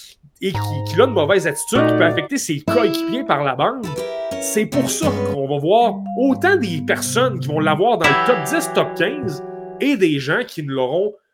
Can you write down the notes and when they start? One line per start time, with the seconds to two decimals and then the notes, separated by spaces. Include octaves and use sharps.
0.54 G#2 A#5
1.75 A#2 A3 D#4 F#4 D5 D#5
2.68 E4
3.83 E4 A4 B4
3.96 E4 G4 A#4
4.31 C#4 A#4 C#5
4.72 C3 A3 D#4 G4 C#5
4.87 G4 G#4 D#5
5.02 G2 G#3 B3 C#4 A#4 B4
5.81 G3
6.06 F5
6.29 G#2
6.67 B3
7.05 C3
7.56 G3
8.04 E3 F#3 E4 G4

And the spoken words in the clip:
et qui- qu'il a une mauvaise attitude qui peut affecter ses coéquipiers par la bande, c'est pour ça qu'on va voir autant des personnes qui vont l'avoir dans le top 10, top 15 et des gens qui ne l'auront